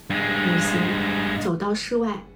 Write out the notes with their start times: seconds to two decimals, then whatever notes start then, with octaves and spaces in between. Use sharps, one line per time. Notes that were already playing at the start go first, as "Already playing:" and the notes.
0.10 G2 G#3